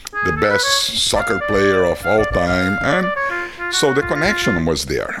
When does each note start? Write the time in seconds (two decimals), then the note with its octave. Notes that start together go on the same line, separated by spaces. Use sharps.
0.15 G#4
0.37 A4
0.50 B4
0.64 C#5
1.16 D5
1.20 F5
1.41 D5
2.04 F5
2.18 D5
2.32 D5
2.47 F5
2.89 D5
3.02 D5
3.16 C#5
3.31 F4
3.60 F4
3.73 F#4
3.87 F#4
4.02 F4
4.15 F4
4.29 F4
4.43 F4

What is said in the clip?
the best soccer player of all time, and so the connection was there.